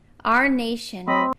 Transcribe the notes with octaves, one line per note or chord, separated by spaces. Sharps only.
F#3 C4 D#5 B5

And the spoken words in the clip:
Our nation